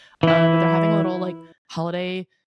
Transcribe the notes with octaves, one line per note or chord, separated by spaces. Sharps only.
E3 E4